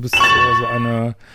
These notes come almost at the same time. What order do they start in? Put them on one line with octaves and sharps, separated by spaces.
E7 F#7 C#6 A6